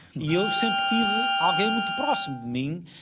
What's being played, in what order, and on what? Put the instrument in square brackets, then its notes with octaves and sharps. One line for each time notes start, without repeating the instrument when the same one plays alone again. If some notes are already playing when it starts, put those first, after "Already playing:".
[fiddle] G5 F6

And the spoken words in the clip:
E eu sempre tive alguém muito próximo de mim,